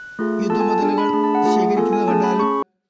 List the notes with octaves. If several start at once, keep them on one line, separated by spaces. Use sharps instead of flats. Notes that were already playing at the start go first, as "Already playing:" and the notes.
Already playing: F#6
A3 F4 G#4
B3 F4 A4 A5
G#5
A5
D4 G#4 A5
B5
A3 D4 G#4 B5
A5
F#5
A3 F4 G#4
B3 F4 A4 G#5
G#5
A3 C#4 G#4 A5
B5
C#4 G#4 C#6